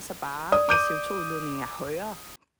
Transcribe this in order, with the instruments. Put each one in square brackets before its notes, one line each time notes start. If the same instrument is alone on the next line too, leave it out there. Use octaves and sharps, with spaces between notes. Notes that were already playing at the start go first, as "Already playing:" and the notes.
[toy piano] D5 [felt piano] D#6
[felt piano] D6 G6 D#7